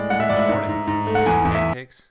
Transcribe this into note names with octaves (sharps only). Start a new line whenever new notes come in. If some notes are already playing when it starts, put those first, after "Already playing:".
Already playing: A2 G#3 D5
G#3 F#5
E5
A2 D5
E5
G#2
G#2
G#2
A3
F#5
E2 G#5
E2
E5